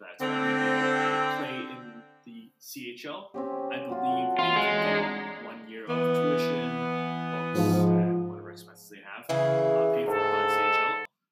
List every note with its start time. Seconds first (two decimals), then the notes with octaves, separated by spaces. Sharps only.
0.21 D3 C4
3.34 C4 C#4 G4
3.90 F#3 F4
4.11 A4 D#5 F#5
4.39 E3 F4
4.56 G#3
4.83 D4 D#4 A#5
5.89 E3 B3
7.55 G#2 F3
9.29 C#3 E3 G#4
10.07 G#2 A4